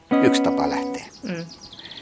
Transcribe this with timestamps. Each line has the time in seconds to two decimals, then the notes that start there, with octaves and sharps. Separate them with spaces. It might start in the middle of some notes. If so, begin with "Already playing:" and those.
0.11 B3 C#4 D#5